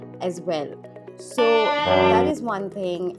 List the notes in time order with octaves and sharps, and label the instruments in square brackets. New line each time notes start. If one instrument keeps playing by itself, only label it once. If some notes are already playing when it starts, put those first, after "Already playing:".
[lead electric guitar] D4
[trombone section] F#2